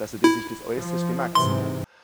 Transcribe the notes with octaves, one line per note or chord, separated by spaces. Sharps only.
E4
F3
G#2 C3 E3 C6